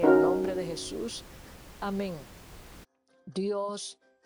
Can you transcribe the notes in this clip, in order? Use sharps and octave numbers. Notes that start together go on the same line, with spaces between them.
C#4 D#4 F#4 A#4 F#5